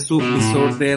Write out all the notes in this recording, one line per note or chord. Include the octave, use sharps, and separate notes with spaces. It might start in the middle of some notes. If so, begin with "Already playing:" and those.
B2
A2
B2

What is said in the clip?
su visor de